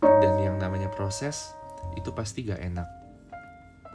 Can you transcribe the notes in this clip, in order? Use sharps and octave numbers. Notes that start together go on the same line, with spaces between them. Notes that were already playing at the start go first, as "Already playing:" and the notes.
D#4 C#5